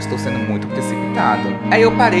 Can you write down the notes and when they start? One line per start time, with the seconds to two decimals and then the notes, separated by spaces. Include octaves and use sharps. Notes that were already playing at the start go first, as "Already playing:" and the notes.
Already playing: G#2 D#3 G#3
0.25 C#5
0.69 A#2 G3 A#3 D#4 C5
1.14 A#4
1.58 A#2 G#3 D#4